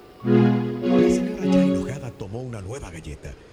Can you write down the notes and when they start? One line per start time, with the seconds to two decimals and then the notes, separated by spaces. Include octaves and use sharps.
0.21 B2 G#3 B3 F4 G#4
0.80 F#3 B3 F4 G#4 C#5
1.38 F#3 C#4 G#4 C#5